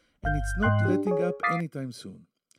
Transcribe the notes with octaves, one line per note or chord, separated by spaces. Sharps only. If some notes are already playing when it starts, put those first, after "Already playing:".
G1 F5 G6
G#2 D#5 G5 C6 F#6
D4 G4
G#4 C#5
F5 D6 D#6 A6 B6 C7